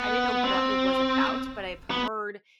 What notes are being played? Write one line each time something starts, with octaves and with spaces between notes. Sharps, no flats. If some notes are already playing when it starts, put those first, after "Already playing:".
Already playing: B3
C4
B3